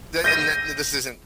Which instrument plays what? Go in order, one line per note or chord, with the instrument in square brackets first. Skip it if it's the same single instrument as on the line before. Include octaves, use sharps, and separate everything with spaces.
[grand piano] G6 A#6 D#7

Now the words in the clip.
th- and th- This isn't.